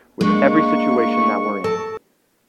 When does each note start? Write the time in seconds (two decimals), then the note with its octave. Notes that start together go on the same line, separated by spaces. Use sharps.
0.21 G#3 A#3 D4 C#6
1.64 A4 A5